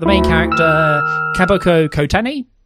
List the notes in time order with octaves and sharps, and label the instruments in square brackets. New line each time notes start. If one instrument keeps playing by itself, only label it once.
[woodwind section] D2 [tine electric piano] E4
[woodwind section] D#3 F6 [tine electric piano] E6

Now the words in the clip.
the main character, Kaboko Kotani,